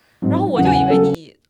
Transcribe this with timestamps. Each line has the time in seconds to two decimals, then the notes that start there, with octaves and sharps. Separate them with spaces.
0.22 G#2 F#3 C4 D#4
0.56 E2 C#3 F#3 F#5
0.65 G#5
0.73 F#5
0.90 C#3 F#3 A4